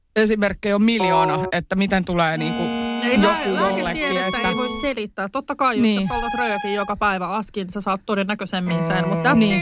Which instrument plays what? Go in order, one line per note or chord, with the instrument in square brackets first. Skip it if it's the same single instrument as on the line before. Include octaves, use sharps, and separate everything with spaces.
[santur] F#3
[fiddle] G#3 F#5 [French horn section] A#3
[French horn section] D3 F#3 A#3
[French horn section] F#3 [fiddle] C#6
[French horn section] A3 B3
[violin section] G#5
[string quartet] E3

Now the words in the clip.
esimerkkejä on miljoona, että miten tulee niin kuin ei joku lää, jollekin. Että... ei voi selittää. Totta kai, jos niin. sä poltat röökin joka päivä askin, sä saat todennäköisemmin sen, mutta that's niin.